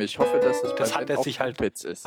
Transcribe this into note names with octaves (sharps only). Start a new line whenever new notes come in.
B3 B4 C5 E5 G#5
D4 B4 C5
C#4 D#4
D4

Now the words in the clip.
Ich hoffe, dass das, Das bei hat Ben er auch sich halt- Mumpitz ist.